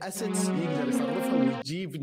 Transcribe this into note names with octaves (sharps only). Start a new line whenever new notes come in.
F#3 G#3
B3 C#4
A#3 C4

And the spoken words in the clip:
assets يقدر يصرفها ويجيب